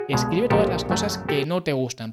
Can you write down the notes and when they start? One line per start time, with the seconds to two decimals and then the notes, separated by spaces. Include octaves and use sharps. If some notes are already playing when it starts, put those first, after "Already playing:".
Already playing: F#4 G#4
0.12 C#2 B2 G#3
0.50 A#1 A#2 F3 G4 A4
0.90 F#2 C#3 F#3 A3
1.29 G4 A4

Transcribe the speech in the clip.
Escribe todas las cosas que no te gustan.